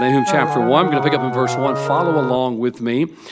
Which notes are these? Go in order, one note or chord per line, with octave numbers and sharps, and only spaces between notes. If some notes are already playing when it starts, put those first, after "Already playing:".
Already playing: G#5
G3
D#3
D3
F3 F#5
F3
D#3
D3
C#3
C3
B2
B2 F5
C3
D#5
C#3
A#4